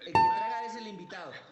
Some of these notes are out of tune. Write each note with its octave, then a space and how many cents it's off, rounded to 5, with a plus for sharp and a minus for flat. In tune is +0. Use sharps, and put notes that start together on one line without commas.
A5 +35